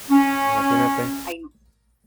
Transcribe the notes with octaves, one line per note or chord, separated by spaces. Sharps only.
C#4